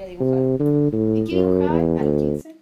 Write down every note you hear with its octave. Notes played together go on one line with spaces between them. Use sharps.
C3
D3
A2
F#2
E2
D2